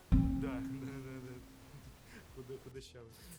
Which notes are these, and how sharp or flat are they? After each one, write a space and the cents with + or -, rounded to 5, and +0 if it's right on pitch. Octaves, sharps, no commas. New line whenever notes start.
C4 +40